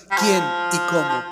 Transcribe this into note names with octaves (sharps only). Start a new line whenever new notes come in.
G3
F3
F3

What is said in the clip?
quién y cómo